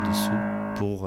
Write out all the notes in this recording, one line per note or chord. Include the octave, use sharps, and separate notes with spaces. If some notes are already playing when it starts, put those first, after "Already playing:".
Already playing: G#1 G#2